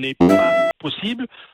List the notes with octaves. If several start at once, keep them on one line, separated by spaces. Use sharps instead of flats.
F2
G2 E5